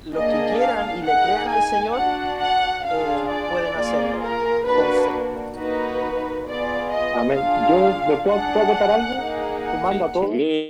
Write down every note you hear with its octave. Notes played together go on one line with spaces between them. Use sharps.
A#3 D4 G#4 D#5
F5
A#3 D#4 G#4 F#5
G#5
D4 F#4 F#5
F#5
D4 F4 G#4 F5
D5
A#3 F4 G#4
A#4
A#3 D4 F#4 B4
A#3 D#4 F#4 B4
B3 F4 G#4 D5
D#5
D4 F4 G#4 F5
D4 G#4 F#5
A#3 D#4 G#4
F#5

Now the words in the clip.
los que quieran y le crean al Señor eh, pueden hacerlo con fe. Amén. Yo, ¿me puedo, contar algo? Sumando a todos.